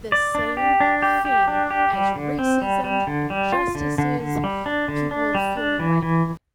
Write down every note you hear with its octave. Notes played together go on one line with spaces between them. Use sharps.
D5
D4
G4
D4
G4
G4
D4
G4
G3
D3
C4
G3
G3
D3
G3
F4
D3
D3
D3
G3
D4
D3
D4
G3
D4
E3
E3